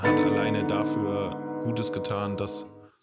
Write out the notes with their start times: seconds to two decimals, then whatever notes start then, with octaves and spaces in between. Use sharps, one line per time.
0.03 G#2 D3 B3 B5 A6 C#7